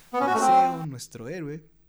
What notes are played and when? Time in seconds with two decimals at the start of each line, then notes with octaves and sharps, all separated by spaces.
0.13 B3
0.20 C#4
0.27 F#4
0.34 A3
0.41 C4